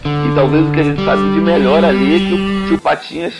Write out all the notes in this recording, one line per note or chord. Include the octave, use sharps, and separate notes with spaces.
D3
G3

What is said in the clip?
e talvez o que a gente sabe de melhor ali é que o tio Patinhas